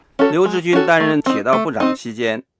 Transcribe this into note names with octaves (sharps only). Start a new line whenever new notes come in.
C#4 F#4 A4
G#3
C#4 F#4 A4
A3
C4 D#4
A3
C4 D#4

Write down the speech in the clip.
刘志军担任铁道部长期间，